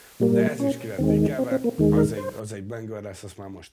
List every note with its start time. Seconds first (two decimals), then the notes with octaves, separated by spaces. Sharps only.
0.20 A#2 G3 A#3
0.60 C#4
0.98 D#2 D#3 G#3 C4
1.38 C4
1.51 C4
1.64 A#3
1.78 D#2 D#3 G#3
1.97 A#4
2.17 C5